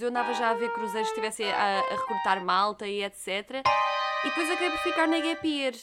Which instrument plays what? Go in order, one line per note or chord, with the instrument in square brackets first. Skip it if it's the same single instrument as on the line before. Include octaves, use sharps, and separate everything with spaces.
[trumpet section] D#4 G4 B4 G5 G#5 A#5
A#4
A4
E4 B4 F#5
C5 C6
G5 A#5
[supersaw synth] D5 G5 B6 [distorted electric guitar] D#5 [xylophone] G#5 A#5 [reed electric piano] C6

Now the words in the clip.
Eu andava já a ver cruzeiros que estivessem a, a recrutar malta e etc. E depois acabei por ficar na Gap Year.